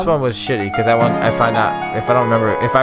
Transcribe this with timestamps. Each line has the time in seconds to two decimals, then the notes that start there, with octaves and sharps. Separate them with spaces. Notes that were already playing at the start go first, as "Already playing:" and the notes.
Already playing: G#2
0.47 F#5
0.60 F#5
0.74 F5
0.87 F#5
1.00 C#3 F3 G#3 F5
1.13 D#5
1.26 C#5
1.41 A#5
1.54 G#5
1.81 F#5
2.07 G#4
2.21 B4
2.35 C#5
2.49 B4
2.62 B4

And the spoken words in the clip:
w- one was shitty because that one I find out if I don't remember if I